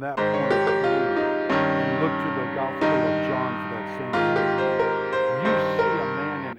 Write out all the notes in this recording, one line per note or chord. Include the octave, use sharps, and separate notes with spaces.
G#2 D#3 C5
C#5
G4
G4
F4
D#4
G2 D#3 C#4
G2 D#3 D#4
G#2 D#3 F4
G4
C5
A#4
C5
G2 D#3 C5
A#4